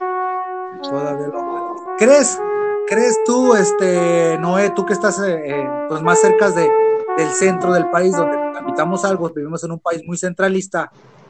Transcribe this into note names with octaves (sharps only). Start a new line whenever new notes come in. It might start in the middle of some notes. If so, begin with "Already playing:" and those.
Already playing: F#4
C#4
F4
F#4
G#4
A4
G#4
F#4
F4
D4
A4
A4
F#4
F4
D4
F4